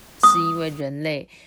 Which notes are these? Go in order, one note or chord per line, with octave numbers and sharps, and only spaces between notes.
D#6